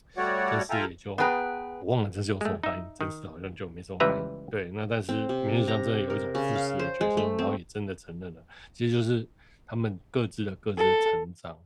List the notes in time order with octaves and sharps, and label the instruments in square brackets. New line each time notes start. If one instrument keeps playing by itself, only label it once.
[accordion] G3 A3 F#4 C#5 D5 F#5
F4 A4 E5 G5 G#5 A#5
[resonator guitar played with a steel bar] B3 D4 G#4 B4 G5 A#5
[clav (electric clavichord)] G#3 A3
D#4 E5
D#3
C#2 E3 G3 B4 E5 A#5
[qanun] C4
C3
A#5
A#4
C#3
F5
C5
G#3
A3
C4
[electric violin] A4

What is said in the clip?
真是也就我忘了真是有什么反应，真是好像就没什么反应。对，那但是明日香真的有一种赴死的决心，然后也真的承认了，其实就是他们各自的各自的成长。